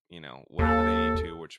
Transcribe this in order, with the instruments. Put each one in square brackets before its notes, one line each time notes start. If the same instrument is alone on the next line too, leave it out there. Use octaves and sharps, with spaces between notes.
[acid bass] D#2 [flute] A4